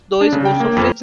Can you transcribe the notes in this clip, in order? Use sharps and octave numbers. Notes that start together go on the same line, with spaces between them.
D4
C#3
G5
A#3
F2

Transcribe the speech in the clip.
2 gols sofridos.